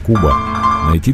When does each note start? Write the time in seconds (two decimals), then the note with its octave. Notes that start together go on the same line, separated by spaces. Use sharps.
0.15 A2 D6
0.31 C6
0.46 A2
0.55 D6
0.63 C6
0.71 D6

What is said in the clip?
куба, найти